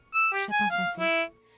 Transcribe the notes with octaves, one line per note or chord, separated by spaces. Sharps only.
E6
G4
G#5
F5
E4